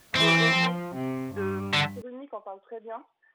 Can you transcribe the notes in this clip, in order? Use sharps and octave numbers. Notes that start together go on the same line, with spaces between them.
E3 C4
F3
C3
G2
D3